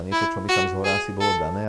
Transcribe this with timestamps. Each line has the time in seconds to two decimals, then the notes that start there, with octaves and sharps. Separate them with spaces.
0.12 E4
0.49 F#4
0.84 G#4
1.21 A4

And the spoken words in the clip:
niečo, čo mi tam z hora asi bolo dané